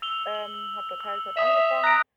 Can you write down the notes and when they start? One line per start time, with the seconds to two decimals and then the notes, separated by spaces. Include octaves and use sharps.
0.02 E6 F7 G7
0.35 F#7
1.01 E6
1.37 E5 D#6 B6 F7
1.83 A#5 F#6 D7